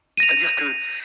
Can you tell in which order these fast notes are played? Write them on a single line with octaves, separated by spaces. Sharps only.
D#7 A#6 F7